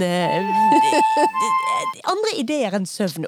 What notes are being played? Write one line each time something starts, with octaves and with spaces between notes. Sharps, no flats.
A5
C6